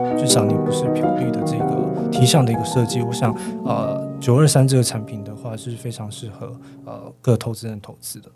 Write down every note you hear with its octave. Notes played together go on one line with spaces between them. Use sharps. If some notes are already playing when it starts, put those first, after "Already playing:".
Already playing: B2 B3 F#5
D#4
G3
D#3
B3
D#4
F#3 F5
A#3
D#3
C3 F#5
F#3
A#3
G3 F5
A#3 F#5
E3 G#5
C3 A5
G3
A#3
F#3
A3
C#3
D#5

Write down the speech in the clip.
至少你不是漂绿的这个题项的一个设计，我想呃九二三这个产品的话是非常适合呃各投资人投资的。